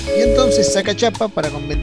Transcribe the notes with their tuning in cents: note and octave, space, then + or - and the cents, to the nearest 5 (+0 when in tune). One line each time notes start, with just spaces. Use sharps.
D4 +0 G#4 +30 C#5 +0